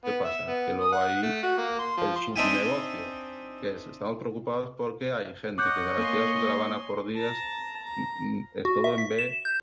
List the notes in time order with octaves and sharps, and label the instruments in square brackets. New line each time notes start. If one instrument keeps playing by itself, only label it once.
[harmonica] B3
E5
B3
D#6
F#5
A3
F#4
A#3
C6
F3
C6
[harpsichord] C4 D4 D#4 E5 G5 G#5
[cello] C#5 D#5 [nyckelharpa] F#5 [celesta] D6 F#6 G6
[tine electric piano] A#3 [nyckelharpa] G#5 C6
[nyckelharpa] A5 A#5
A#5
[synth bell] F#4
E5
B6
E7
G6